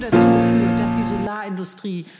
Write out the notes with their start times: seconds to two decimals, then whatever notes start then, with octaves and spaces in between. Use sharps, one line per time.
0.12 A#2 F3 A#3 C#4 F4